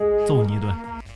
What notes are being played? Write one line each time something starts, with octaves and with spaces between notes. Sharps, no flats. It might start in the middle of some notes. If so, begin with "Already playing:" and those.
Already playing: G#3
A#3